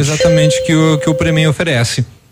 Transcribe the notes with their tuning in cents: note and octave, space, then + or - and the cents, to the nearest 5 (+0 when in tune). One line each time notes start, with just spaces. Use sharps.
C5 -15